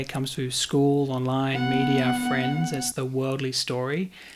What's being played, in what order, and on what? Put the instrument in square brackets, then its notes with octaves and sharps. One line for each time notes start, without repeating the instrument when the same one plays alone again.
[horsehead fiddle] B3 F#5